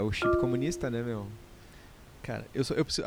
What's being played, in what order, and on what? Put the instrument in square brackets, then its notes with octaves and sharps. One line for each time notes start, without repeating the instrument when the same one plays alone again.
[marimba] F4 D#5 D6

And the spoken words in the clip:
o chip comunista, né, meu? Cara, eu sou, eu preciso-